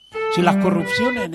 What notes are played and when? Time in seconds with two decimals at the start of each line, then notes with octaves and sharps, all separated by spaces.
0.13 A4
0.43 G3
0.81 B4